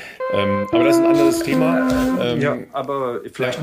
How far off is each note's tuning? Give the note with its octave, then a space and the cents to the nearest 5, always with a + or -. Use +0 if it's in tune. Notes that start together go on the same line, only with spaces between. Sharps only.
C5 -15
E4 +25
C4 -25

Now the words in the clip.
Ähm, aber das ist ein anderes Thema. Ähm, ja, aber vielleicht ja.